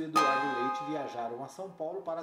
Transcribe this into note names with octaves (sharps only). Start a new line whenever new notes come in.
C5 G#5 D#6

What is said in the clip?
e Eduardo Leite viajaram a São Paulo para